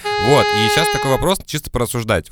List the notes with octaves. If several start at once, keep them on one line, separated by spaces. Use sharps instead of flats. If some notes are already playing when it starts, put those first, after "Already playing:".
G#4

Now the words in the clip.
Вот, и сейчас такой вопрос, чисто порассуждать.